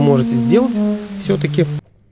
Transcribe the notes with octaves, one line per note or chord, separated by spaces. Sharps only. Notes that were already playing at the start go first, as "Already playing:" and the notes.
Already playing: A#3
G#3
G3
D3